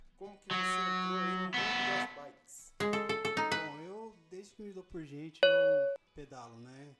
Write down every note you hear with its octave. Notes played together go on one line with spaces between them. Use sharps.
F#3
B3 A4
G#3
A4
A4
A4
D#4
B4
C#5